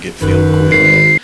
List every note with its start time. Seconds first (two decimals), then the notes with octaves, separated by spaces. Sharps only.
0.22 F#1 F#2 D#3 B4
0.72 G#1 D#3 C7